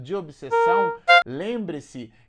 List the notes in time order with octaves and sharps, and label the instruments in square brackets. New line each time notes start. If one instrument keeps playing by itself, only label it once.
[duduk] A#4
[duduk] C5 [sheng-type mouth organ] F5